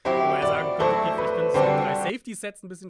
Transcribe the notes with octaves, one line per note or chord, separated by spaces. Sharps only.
F#3 C4 E4 G4 C5
D5
F#3 A3 E4 A4 C5
B4
D3 G3 C4 F#4 A4 C5